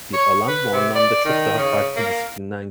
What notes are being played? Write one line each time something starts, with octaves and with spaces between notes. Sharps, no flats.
C#5
B4
C3
D5
D#3
C#3
A#3